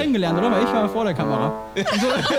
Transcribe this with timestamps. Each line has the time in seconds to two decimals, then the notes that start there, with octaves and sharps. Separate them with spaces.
0.25 G2
1.17 A2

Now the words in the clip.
kennengelernt, oder? Weil ich war vor der Kamera. Also,